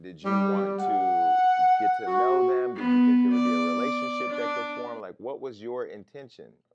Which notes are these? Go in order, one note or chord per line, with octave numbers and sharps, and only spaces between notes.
G3
G3
F#5
F#4
B3
D5
D4